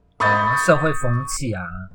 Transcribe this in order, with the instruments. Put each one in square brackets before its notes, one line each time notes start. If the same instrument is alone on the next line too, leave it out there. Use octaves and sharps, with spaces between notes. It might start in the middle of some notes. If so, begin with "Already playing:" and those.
[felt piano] B5 C#6 D#6 G6 A6